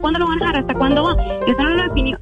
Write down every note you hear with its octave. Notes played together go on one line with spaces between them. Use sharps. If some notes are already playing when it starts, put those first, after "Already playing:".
Already playing: F4
F3
F3
A#2 G4
F3
F3 A#4
C5
A#2 D5
C5
G3 D5
F5
G3 D5
G3 C5
G3
A2 A#4
A2